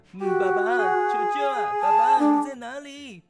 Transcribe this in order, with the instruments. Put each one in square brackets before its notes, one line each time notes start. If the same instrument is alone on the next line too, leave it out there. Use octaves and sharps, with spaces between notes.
[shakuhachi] F#4 [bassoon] G4
[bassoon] G#4
[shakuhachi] A5
D4